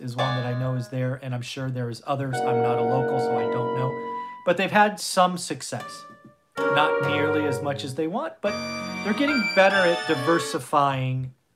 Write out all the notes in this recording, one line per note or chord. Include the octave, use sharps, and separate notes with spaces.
G#3 D5 F#5
F#1 B1 A#4 F#5
B5
D5
B2 C#4 D4 G4 A#4
G#2 F#3
F#1 D#5 D6
F#3 D#4
F6 G6 D7
A4 D#5 F#5 A5 D6 A6 F7
C#4 A4 D5